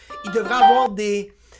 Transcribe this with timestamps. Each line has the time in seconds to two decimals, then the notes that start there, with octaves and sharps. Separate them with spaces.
0.10 D5
0.27 F4
0.45 F4
0.61 G4 A#4 G5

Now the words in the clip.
Il devrait avoir des.